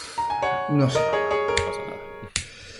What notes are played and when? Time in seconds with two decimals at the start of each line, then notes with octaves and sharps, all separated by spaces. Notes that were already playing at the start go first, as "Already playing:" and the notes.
0.18 A#5
0.30 G#5
0.42 C#5 F#5
0.95 A#4 D#5
1.13 G#4 C#5
1.31 G#4 C#5
1.48 A#4